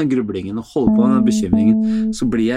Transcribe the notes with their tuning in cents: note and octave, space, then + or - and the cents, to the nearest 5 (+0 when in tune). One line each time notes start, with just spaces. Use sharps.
A3 -35
A3 -5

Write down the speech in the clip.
den grublingen og holder på med den bekymringen, så blir